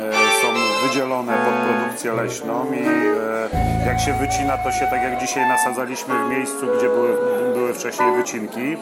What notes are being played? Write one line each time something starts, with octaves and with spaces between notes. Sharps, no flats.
G4 A4 C#5 D6
C5 E6
B2 A3 B3 C#5 F5 G#5
C2 B2
D3 C#4
D#4
G#4
A1 E2 F#5
A5
C#4 G#4 G#5
B4
D4 F#4 B5